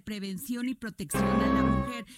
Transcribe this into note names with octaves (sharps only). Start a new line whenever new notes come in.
C2 G#2 C3 G3 G#3 C4 C#5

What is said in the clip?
prevención y protección a la mujer.